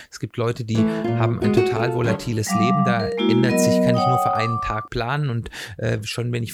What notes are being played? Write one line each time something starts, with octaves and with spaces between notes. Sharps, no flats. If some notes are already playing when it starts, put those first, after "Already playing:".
E3 A3
A#2 F4
G#3 B3 F#4
F#4
F4 A4
D3 D#3 F#3 G3
F#3 G3 F5 D6
A#4
G#3 A#3 E4 F#4
F#3 B3 A#4 D#5
C#5 F#5 G5 D#6
D6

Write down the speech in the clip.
Es gibt Leute, die haben ein total volatiles Leben. Da ändert sich, kann ich nur für einen Tag planen und äh, schon wenn ich